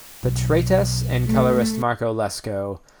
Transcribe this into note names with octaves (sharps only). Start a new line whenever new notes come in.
B1
A3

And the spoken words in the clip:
Petraites and colorist Marco Lesko,